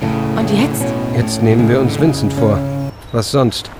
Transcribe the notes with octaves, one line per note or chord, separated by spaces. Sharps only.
A2 C#3
A2 F#3
E3
D3
C#3
B2 C#4
A2
B2
C#3 G#3
D3
C#3 G#3
C#4